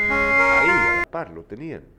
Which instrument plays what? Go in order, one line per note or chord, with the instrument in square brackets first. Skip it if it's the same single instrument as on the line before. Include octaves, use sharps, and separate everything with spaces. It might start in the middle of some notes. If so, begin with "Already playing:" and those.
Already playing: [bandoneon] G#3 [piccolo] C7
[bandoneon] C#4
A#4
F4